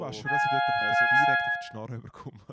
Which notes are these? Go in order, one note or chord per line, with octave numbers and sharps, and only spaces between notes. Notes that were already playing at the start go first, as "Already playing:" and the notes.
F5 G#5